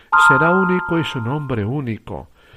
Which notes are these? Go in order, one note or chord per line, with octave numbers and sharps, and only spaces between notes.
A5 A#5 C6 D#6 F6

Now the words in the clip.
será único y su nombre único,